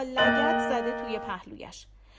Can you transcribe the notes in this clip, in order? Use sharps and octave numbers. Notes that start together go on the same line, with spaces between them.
A#3 D#5 G5 F#6 A6 F#7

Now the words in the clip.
لگت زده توی پهلویش.